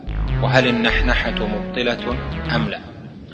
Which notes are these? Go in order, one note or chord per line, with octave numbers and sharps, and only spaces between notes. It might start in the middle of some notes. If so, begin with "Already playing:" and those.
G#1
C3
A4
E1
F#3
G#3
C#2
E3
D#3